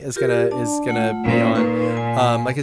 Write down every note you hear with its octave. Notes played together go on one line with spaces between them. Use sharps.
F4 G4 A#4
D4 D5 A5
A3 F4 F#5
A#2 C#4 D#4 C5
A#2 D#4 B4 C#6
G#5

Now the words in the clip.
is gonna is gonna be on. Um, like I